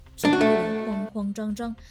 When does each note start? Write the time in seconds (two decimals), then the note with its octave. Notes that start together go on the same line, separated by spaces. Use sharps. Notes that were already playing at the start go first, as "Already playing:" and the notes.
0.25 D4
0.33 F#4
0.41 A3